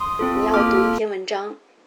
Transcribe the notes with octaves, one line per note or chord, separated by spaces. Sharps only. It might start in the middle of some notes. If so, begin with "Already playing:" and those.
Already playing: C6 D#6
C4 F4 A4
A#3 F4 A4 D6 F6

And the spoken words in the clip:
你要读一篇文章，